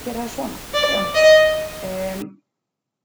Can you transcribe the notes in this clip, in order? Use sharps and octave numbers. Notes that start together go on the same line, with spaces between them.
D5
D#5